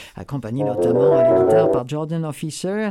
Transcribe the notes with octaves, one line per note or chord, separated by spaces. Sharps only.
G#2
F2
G2
E4
F#2
A2
G2